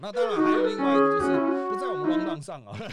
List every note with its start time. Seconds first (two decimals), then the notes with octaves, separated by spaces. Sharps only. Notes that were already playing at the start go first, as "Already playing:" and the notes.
0.14 B4
0.22 A4
0.29 G#4
0.37 D#4 F#4
0.55 B4
0.65 A4
0.79 C#4
0.93 G#4
1.20 C#4 F#4
1.35 E4
1.48 F#4
1.92 F#4
2.04 D#4 E4